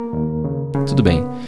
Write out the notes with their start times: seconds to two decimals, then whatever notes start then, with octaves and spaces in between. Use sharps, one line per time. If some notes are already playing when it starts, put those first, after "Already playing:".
Already playing: A#3 A#4
0.13 D#2
0.44 C#3
0.75 C#3
1.06 B3